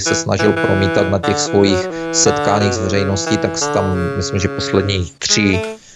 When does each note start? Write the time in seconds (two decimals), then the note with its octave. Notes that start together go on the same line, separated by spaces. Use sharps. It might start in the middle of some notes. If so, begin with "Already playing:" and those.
0.06 E3
0.39 E3
0.57 E3
1.23 D3
1.47 E3
1.69 F#3
1.83 F#3
1.91 E3
2.26 D3
2.60 B2
2.76 A2
2.93 C#3
3.10 E3
3.26 E3
3.61 D3
3.94 C#3
5.29 G#3
5.53 A3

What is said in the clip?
se snažil promítat na těch svých setkáních s veřejností, tak tam, myslím, že poslední tři